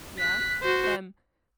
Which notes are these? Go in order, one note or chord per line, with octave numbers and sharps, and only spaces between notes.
F#6 B6
F#4 C5